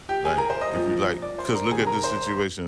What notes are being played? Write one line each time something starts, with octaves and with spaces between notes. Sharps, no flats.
G4 G5
G#4 G#5
A#4 A#5
C5 C6
D#5 D#6
A#2 F3
D5 D6
C5 C6
A#4 A#5
C3 D#3 G#4 G#5
A#4 A#5
C5 C6